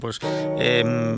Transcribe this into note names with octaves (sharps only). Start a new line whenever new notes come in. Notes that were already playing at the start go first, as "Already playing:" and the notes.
D#3 F#3 A4 C#5